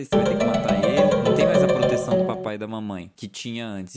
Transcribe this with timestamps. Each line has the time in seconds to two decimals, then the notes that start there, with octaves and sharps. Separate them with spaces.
0.13 G3 G4 A4
0.26 A#4 C5
0.40 A#3 D5 E5
0.54 E5 F#5
0.68 G2 E5 F#5
0.83 C5 D5
0.97 G3 B4 C#5
1.11 A#4 C5
1.26 B2 A4 B4
1.40 C#5 D#5
1.54 F#3 C5 D5
1.69 C5 D5
1.83 B2 C5 D5
2.11 F#3